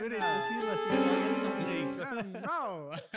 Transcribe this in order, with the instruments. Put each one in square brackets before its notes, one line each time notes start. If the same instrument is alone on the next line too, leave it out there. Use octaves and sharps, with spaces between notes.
[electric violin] G#4 A5
G#4 A4
[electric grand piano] G3 C4 C#4